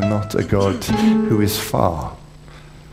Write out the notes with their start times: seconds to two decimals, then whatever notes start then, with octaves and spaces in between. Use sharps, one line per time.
0.02 E5
0.89 A3 G#4